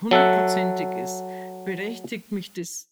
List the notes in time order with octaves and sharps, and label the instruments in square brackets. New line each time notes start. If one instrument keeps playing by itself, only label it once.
[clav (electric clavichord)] F#3 A4 E5 F#5